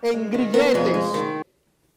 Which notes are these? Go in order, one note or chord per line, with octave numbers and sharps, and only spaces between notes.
G#3
D#3
B3 A#4
F2 G#4
G#3
D#3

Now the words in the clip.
en grilletes.